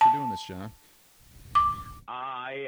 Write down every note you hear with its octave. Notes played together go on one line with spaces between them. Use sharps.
A5
D6